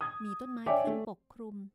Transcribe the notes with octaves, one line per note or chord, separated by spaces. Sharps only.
D#6 G#6
C#5 D5 E5 G5 G#5 D6
A3